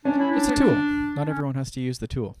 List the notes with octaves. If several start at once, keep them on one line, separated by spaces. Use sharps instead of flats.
C#4 D4
E4
D4
C#4